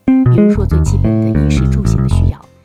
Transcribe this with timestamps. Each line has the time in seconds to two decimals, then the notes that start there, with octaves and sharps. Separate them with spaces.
0.08 C4
0.26 B2
0.38 G#3
0.55 D#1
0.71 D#2
0.86 F#1
1.04 A2
1.35 D2
1.57 C2
1.85 A1
1.98 C2
2.11 F1